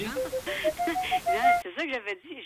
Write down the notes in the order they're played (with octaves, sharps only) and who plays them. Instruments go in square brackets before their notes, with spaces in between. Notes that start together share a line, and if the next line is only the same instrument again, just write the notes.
[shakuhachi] C5
C5
D5
D#5
F5
F#5
F#5
F5
F5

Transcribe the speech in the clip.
Durand? Non, c'est ça que j'avais dit.